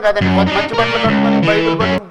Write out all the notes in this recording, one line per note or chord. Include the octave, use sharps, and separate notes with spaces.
F#2
D4 D#4
A#4 D5
C#2 G#2
E3
F#2 C#4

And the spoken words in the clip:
కాదండి. కొత్త మంచి బట్టలు కట్టుకొని బైబిల్ పట్టుకుని